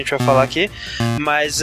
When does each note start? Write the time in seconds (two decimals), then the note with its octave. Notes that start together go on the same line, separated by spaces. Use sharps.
0.20 B2
1.00 A#2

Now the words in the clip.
a gente vai falar aqui. Mas